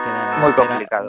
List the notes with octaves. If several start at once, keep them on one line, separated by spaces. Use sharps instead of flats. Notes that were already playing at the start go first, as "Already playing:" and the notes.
Already playing: B3 D#4 F#4
A4 A5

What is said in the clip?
quedar a la Muy espera, complicado.